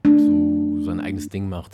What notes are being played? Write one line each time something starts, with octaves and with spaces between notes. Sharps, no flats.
A3 D4